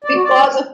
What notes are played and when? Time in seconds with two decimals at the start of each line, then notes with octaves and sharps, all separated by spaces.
0.04 D5
0.14 F#4
0.23 D5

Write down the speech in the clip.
because of